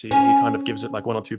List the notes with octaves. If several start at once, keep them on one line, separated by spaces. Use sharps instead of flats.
C#4